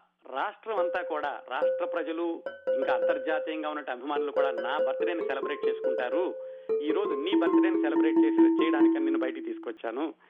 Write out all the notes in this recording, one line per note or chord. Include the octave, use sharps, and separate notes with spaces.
C5
C5
C#5
C5
C#5
C5
C5
C#5
C5
A4
C5
C#5
C5
A4
G#4
F#4
A4
C5
C#5
C5
A4
G#4
F#4
G#4
E4
F#4
E4
G#4
E4
E4
E4
F#4
E4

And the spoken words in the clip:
రాష్ట్రం అంతా కూడా రాష్ట్ర ప్రజలు ఇంకా అంతర్జాతీయంగా ఉన్నట్టు అభిమానులు కూడా నా బర్త్డేని సెలబ్రేట్ చేసుకుంటారు. ఈ రోజు నీ బర్త్డేని సెలబ్రేట్ చేసి చేయడానికి నేను బయటికి తీసుకొచ్చాను